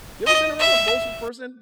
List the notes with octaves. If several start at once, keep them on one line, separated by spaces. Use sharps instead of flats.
D#5
E5